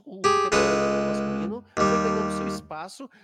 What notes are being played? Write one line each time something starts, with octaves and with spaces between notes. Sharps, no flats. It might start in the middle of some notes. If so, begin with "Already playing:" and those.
G4 G#4
C#2 G#3 A4 B4 D#6
D#2 G3